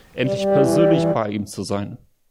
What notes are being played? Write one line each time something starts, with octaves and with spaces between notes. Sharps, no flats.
G3
G3
E3
G3
E3
G3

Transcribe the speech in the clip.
Endlich persönlich bei ihm zu sein.